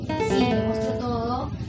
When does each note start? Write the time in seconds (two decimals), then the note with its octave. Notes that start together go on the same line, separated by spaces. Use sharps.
0.09 D#4
0.20 A4
0.30 G3
0.40 B3
0.51 A3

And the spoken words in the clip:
Sí, le muestro todo